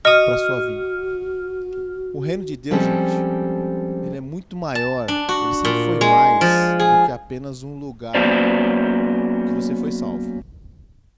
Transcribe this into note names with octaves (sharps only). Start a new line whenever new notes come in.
F#4 D#5 C#6 D#6 F6
F3 G3 G#3 C4 C#4 A4
A5
D4
F#4
A#2
G#3
F3
G#4
F#3 A#3 B3 C#4 C5 D5